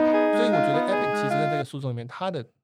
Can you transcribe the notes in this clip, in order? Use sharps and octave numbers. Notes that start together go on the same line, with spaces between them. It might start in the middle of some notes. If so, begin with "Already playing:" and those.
Already playing: B3 D#4
G#4
G#3
F4
B3
G#4
G#3
F4